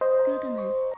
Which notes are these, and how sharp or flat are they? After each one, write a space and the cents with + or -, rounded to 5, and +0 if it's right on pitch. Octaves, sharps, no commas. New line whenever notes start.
C5 +0 D#5 +0